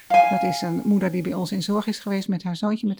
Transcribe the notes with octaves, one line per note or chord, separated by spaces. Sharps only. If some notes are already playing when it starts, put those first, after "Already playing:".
F5 G#5